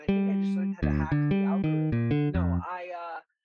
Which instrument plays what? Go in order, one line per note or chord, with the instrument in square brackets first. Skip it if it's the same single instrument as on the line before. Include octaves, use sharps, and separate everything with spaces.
[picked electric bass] G3
D2
D3
G3
D#3
A#2
D3
F2